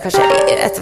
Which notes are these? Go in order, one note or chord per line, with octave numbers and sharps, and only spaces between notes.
G4
A#5
C#5
D5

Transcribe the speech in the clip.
kanskje etter